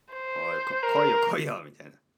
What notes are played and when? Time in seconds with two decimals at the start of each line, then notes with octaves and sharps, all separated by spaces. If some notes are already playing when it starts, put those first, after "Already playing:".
0.14 C5
0.83 A#4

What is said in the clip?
「おい来いよ来いよ」みたいな